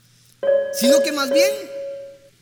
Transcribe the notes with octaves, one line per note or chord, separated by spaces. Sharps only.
C#5
D5
C#5
D5
C#5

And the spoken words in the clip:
sino que más bien